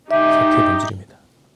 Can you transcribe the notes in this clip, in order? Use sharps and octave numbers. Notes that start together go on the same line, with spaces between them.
D#4 G4 E5